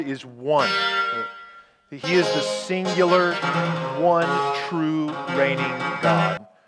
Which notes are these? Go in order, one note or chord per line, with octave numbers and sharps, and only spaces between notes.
G3 A#3
C4
A#3
G#3 C4
G#3 C4
G3 A#3
G3 A#3
C#3 F3
C3 E3
A#2
C3
C#3
C3
C#3
F3
C3 E3
C#3 F3
C#3 F3
E3 G3
G3